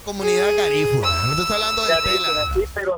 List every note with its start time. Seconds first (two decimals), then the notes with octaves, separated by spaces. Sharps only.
0.22 G#4
1.04 E6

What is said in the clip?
comunidad garífuna, yo no te estoy hablando de de tela. Sí, pero